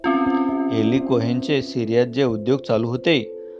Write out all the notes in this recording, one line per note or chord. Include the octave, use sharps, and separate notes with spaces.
C4 C#4 F4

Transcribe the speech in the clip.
एली कोहेनचे सिरियात जे उद्योग चालू होते